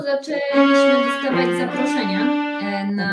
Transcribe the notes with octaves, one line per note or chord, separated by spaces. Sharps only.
C#4
F3
D4